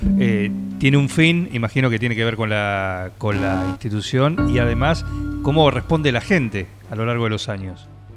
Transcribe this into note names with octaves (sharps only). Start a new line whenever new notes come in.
G3 C4
C2 F#2 C#4
G#1 F2 B2 D4 C#6 F6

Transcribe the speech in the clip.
eh, tiene un fin, imagino que tiene que ver con la, con la institución y además cómo responde la gente a lo largo de los años.